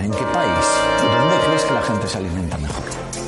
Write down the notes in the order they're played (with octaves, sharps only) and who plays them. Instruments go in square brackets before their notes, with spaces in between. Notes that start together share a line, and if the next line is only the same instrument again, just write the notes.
[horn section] C#4 D#4 A#4 C5 D5